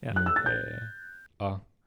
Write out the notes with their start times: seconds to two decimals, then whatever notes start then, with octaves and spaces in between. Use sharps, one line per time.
0.16 F#6
0.26 E6
0.36 A6
0.46 G6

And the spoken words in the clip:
Ja. Mm. Øh, og